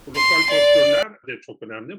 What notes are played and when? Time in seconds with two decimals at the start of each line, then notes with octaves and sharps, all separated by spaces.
0.16 C6
0.50 D5